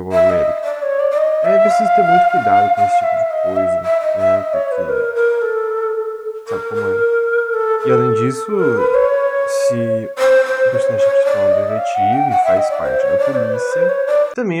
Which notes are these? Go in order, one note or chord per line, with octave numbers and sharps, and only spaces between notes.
E5
D#5
D5
C#5
D5
D5
D#5
E5
F5
F5
E5
D#5
E5
E5
D#5
E5
D#5
C#5
B4
A#4
A#4
A4
A#4
A#4
A4
A4
A#4
B4
C#5
C5
C5
C#5
C#5
D5
D#5
E5
F5
F#5
G5
F#5
E5
D#5
D5
C5
C#5
D5
C5
B4
C5
C#5
D5